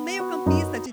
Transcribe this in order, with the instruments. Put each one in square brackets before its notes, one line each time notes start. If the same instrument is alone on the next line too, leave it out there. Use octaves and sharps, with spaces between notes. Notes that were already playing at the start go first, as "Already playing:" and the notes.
Already playing: [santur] B3
F#4
[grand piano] F#2 [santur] D#4